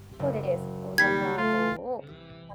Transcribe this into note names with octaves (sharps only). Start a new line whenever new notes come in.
F#1
D#2 G3 G5 G#6 B6
A3 F4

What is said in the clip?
そうです大阪校を